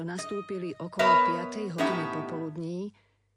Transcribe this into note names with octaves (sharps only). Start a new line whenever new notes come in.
D#5
B3 A#4 B4 C#5 D#5 E5
A2 B3 C#4 D#4 G4 E5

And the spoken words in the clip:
nastúpili okolo 5. hodiny popoludní